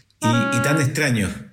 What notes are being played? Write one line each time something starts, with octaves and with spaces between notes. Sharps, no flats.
D#4
C#4